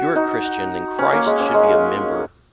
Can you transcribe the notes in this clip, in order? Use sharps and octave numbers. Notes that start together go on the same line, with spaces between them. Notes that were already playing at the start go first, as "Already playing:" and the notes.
Already playing: F#4
D#4
C#4
A#3
G#3
C#4
G#3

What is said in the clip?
you're a Christian, then Christ should be a member